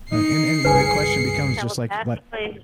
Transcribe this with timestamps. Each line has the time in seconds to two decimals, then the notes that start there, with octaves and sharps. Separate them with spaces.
0.11 D#4 C7 C#7
0.65 G1 C#2 G2 G#4 B4 G#5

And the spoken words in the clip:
Uh, And and the question becomes just like, like,